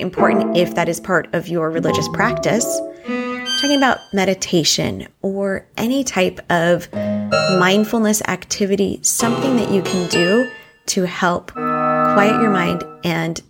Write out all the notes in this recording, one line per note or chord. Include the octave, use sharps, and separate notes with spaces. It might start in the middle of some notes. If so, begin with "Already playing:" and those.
A3 E4 F4 G4 G#4 A#4
F3 C4 C#4
G2 A#3 G4 B4 G#5 C6
E3
C#2 D#3 F#4 E5 D6
C#4
D#4 F4 G#4 C#5 E5
B3
G6
G#2 D#5
D#3 C#5 D#5 E6 F6
E2 C3 F#3 A#3 C6
F3 A#4
F#4 A4 C5 E5 G#5
A4 A#4 D#5 A6 F7
D#3 B3 E6